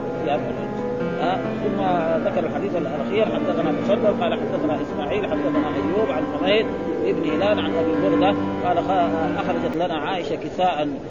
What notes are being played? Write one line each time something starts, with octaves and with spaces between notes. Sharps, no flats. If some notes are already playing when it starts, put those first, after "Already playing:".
Already playing: C3 F3 G#3 B3
F3
C3
G#3
B3
F3
C3
A3
D4
F3
A#2
A3
D4
F3
A#2
A3
D4
F3
A#2
G3
C4
D3
F#2
G3
C4
D3
F#2
G3
C4
D3
F#2
G3
B3
D3
G2
G3
B3
D3
G2
G3
B3
D3
G2
F3
E2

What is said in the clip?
ها ثم ذكر الحديث الأخير حدثنا مسدد قال حدثنا إسماعيل حدثنا أيوب عن حميد بن هلال عن أبي بردة قال أخرجت لنا عائشة كساء